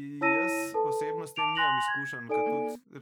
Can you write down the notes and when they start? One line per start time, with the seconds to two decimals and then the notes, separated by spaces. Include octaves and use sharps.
0.21 E4 C#5 A5 E6 A#6 D#7
0.74 A4 B4 A5
1.36 A5 D6 D7 F7
1.55 G#5 C6 F#6 A#6 F7 F#7
1.88 G#6
2.29 D#4 A4 D5 G#5 D7